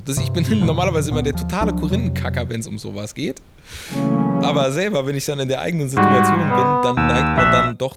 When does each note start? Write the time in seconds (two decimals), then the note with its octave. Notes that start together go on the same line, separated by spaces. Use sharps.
0.17 G2 C3
0.61 F2 B2 D3 F3
1.10 C#2 A#2 B3
1.33 D#2 F3
1.61 C#2 F3 F#3 D4
1.90 F2 C3 F#3
3.87 C#3 E3 F#3 A3 A#3 C#4
5.97 G#2 G3 F#4
6.50 B3
6.97 D#2 E6
7.37 A#1 E5 F#6 E7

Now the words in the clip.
Das, ich bin Mhm. normalerweise immer der totale Korinthenkacker, wenn es um sowas geht. Aber selber, wenn ich dann in der eigenen Situation bin, dann neigt man dann doch